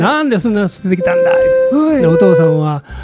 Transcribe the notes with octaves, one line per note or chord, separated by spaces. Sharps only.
C5
B4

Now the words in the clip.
なんでそんな捨ててきたんだ？ってはい。でお父さんは